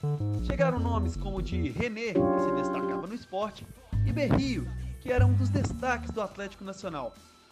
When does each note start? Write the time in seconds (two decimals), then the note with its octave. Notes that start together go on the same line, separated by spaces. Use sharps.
0.03 D3
0.20 G#2
0.39 A#1
0.59 E3
0.77 F2
0.95 E2
1.15 F#1
1.37 G1
1.52 E2
2.15 F#3 C#4 D4 F4 G4 C#5
2.83 G4
3.93 G#1
4.08 A#2
4.43 B1
5.18 G2
5.70 D#2